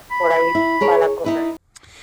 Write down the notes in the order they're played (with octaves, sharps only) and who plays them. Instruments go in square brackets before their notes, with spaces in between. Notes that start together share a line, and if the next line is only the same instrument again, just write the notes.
[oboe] B5
[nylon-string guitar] E4
G#4 A#4 C#5
D#4 E4 B4